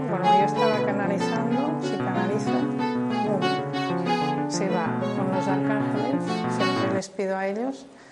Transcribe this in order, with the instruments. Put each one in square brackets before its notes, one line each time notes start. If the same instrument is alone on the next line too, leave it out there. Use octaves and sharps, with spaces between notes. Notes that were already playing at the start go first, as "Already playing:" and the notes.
Already playing: [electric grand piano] D3 D4
F3
[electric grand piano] A3 [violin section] G#4
[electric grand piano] D3
[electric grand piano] A3 [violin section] B4
[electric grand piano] B2
C#4
F3
[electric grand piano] B3 [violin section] A4
[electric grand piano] C#3
[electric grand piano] B3 [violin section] G#4
[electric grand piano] D3
[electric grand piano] C#4 [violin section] F#4
[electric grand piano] B2
[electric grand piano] G#3 [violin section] F4
[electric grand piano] C#3
[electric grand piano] B3 [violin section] F#4
[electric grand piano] C#3
[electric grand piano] B3 [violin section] A4
[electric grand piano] B2
[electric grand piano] A3 [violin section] G#4
[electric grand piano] D3
[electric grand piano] C#4 [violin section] F#4
[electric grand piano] C#3
[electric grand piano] C#4 [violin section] F#4
[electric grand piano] F3
[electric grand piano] B3 [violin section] G#4
[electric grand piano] D3
D4
F3
[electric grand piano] A3 [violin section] B4
[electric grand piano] B2
[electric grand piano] G#3 [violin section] C#5
[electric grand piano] C#3
[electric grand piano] C#4 [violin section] A4
[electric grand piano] C#3
C#4
B2
[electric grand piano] D4 [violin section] G#4
[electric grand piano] F3
[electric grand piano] A3 [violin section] F#4
[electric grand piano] B2
[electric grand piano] C#4 [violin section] F#4
[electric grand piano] A2